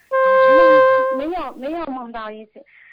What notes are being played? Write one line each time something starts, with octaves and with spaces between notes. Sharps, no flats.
C5